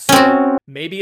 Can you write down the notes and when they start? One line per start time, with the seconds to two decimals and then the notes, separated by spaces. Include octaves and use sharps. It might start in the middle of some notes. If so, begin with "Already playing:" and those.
0.09 C#4
0.12 C4
0.16 F#4